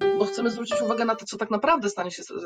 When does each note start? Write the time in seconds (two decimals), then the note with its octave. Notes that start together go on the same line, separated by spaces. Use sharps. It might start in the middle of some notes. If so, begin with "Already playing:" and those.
0.01 G4
0.71 D5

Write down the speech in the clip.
bo chcemy zwrócić uwagę na to, co tak naprawdę stanie się